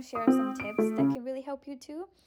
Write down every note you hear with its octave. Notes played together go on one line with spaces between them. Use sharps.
D#6
C4
D7
A3
C#3